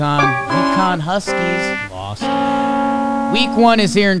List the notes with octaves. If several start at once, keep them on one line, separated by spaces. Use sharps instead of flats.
G4 C#5 D6
C#4 D4 E4 C6
G3 C4 D4
A#3 C#4 A#4 C5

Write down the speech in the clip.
on. UConn Huskies lost. Week one is here, and